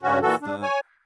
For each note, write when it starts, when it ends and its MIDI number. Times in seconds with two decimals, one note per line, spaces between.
0.02 0.19 43
0.02 0.19 49
0.02 0.19 61
0.02 0.19 66
0.22 0.35 46
0.22 0.35 52
0.22 0.35 66
0.22 0.35 69
0.41 0.55 62
0.62 0.80 73
0.62 0.80 80